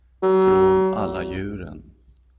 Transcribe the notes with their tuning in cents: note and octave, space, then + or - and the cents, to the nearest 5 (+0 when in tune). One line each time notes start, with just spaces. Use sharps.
F#3 +40